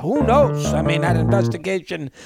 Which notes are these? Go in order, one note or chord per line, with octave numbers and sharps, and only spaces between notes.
A#4
D2 C5
D3
D2 D#5
D3 D5
A#1
A#2